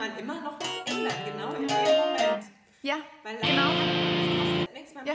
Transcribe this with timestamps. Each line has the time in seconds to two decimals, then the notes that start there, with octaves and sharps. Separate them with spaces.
0.61 F#4 A#4
0.87 B3 A4
1.10 D3
1.68 D#3 G#4 F#5
1.85 D#4 F4
2.18 A3 A#3 D#4 F4
3.44 D3 F3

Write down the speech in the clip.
man immer noch was ändern, genau ja. in dem Moment. Ja, Weil Lachen genau. hat man. Es kostet nichts, man ja.